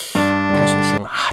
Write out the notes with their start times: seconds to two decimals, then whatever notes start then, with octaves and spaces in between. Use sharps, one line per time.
0.15 G2 D4
0.50 D3 G3